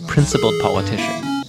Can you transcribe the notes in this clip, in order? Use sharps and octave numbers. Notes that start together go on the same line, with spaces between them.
B1
G#4 A4
G2
A#3 E4 E5
C#4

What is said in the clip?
principled politician,